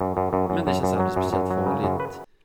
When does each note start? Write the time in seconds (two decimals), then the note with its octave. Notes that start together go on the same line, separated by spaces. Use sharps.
0.01 F#2
0.17 F#2
0.33 F#2
0.50 F#2
0.67 F#2
0.83 F#2
1.00 F#3
1.16 F#2
1.33 F#2
1.51 F#3
1.66 C#3
1.84 F#2
2.00 B4